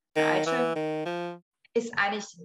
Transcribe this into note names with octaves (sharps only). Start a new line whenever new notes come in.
D#3
E3
D#3
F3